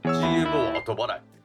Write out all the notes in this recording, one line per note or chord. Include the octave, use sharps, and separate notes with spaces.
E2 G#4 C#5 E6
D#2 E5 B5
E4
C7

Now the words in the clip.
GMO 後払い。